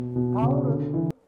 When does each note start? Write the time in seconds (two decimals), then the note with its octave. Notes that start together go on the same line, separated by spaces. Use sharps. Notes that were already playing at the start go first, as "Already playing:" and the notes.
Already playing: B2
0.16 B2
0.42 C#3
0.68 D3
0.94 E3